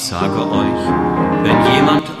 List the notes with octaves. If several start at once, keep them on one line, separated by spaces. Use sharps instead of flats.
G2 D#3 G3 G4
D#4
F2 C3 F3 G#3
D2 C3 F3 G#3
F2 D#3 G#3 C4
D4
C2 A#2 G3 D#4
G4
D3 G#3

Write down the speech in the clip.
sage euch, wenn jemand